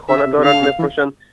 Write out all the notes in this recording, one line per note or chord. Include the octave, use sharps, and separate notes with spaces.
D3 E5
C3
C3
D3 F5
C3
E3